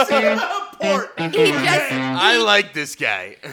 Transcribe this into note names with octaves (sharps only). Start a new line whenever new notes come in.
A3
G3
E3
E3
D3
C3
D3
C3